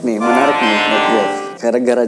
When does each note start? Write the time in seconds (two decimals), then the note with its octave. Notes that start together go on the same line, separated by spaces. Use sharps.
0.20 G#2 D3 F4 D6
0.62 C6 G6
0.92 G4